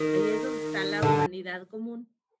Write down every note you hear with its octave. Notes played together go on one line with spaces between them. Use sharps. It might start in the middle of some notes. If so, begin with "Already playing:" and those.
Already playing: D#3
D3